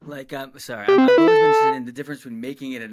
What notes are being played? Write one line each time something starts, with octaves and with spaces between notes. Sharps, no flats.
G4
C4
B4
E4
A4